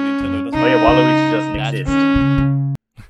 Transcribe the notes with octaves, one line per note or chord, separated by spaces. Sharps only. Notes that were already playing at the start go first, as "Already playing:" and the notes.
Already playing: C#4
F#2
C3 D#4
C#3
C#3
D#3 C#4
C3
C#3
C#3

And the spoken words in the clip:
Nintendo doesn't. Oh yeah, have Waluigi doesn't That's very exist. true.